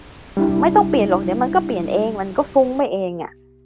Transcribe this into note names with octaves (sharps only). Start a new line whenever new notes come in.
G3 D4 E4